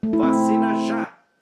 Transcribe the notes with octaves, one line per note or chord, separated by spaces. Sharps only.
A3
E4
C4